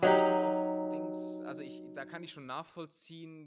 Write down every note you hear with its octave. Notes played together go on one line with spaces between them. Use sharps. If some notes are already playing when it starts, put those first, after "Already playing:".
F#3 D#4 G4